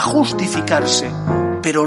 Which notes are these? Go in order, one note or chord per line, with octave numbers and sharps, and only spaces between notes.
A#2
F3 G#3
G#2
F#3 B3 D#4
G#1
F#2 F3 A#3 F4